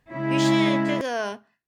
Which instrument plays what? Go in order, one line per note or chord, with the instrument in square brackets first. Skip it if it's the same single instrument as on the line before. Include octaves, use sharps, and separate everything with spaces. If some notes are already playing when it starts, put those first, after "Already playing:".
[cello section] C#3 G#3 C#4 E4